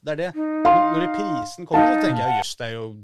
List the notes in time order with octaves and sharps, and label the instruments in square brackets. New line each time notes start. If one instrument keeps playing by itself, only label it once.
[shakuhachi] D#4
[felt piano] F5 C6
[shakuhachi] D#4 [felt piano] F5 A5
[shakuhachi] F#5